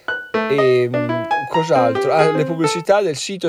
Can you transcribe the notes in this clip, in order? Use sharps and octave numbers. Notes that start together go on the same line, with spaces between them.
F#6
A3
D#5
D4
E4
G#5
A#5
C4
G4
G#4
C4
A4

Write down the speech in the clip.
E um, cos'altro? Ah, le pubblicità del sito.